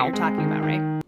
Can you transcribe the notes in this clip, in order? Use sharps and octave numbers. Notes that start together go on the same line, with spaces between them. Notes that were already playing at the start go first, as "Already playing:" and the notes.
Already playing: C4
G#3
D#3
D#3